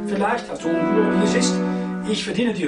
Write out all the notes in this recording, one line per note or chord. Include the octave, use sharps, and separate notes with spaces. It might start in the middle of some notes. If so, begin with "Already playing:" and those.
Already playing: F3 G#3
F#3 B3 D4 E4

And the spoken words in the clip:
vielleicht, als du ungläubig sitzt, ich verdiene die